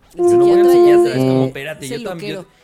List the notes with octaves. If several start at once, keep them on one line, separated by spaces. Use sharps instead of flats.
F4
C3